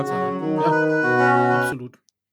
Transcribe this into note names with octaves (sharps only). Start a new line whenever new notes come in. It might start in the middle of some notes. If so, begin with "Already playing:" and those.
Already playing: C#3 F#4
F#3
F#3
D#3 F#3
D#4
B4
B4
B2 F#4
C#4
F#4
B4